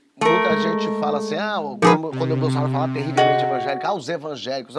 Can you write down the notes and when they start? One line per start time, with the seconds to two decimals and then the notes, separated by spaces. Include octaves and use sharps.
0.21 A3 A#4
0.51 G#3
1.82 A#2 F3 D#4 G#4 A#4 B4
2.12 C3
3.17 F#4 G#4 D#5 F#7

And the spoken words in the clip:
muita gente fala assim, ah, como, quando o Bolsonaro fala terrivelmente evangélico, ah, os evangélicos,